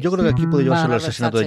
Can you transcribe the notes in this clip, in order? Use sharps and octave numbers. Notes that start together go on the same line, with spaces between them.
A3
B2
E3